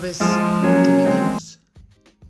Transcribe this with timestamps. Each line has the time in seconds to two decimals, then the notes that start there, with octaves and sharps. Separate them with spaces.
0.20 F3 G#3
0.63 F#3 A#3 C#4
1.05 G#3 C4